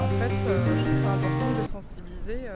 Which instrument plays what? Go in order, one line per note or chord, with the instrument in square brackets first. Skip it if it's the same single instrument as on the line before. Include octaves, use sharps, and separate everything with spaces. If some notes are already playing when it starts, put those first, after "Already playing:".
Already playing: [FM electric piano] G2 [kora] C4
[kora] G3
G3
G3
[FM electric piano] A#2
[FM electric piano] A2 [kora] D#3
[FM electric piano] A#2
[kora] D#3
[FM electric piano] C3
[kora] A#3
D#3
C4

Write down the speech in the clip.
en fait euh, je trouve ça important de le sensibiliser